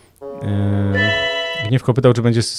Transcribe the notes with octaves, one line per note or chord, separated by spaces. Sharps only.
C#3
B4 E5 B5 A6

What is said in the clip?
Y, Gniewko pytał, czy będzie